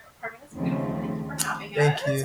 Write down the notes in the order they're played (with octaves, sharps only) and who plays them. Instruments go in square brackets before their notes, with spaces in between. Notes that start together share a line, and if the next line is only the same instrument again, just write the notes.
[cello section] D#2 C#3 F3 A3 C4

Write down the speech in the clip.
apartment is beautiful. Thank you for having Thank us. you.